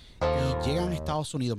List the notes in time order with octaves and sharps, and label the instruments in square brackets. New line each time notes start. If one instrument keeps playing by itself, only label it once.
[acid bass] D#2 [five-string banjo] F3 A#3 A4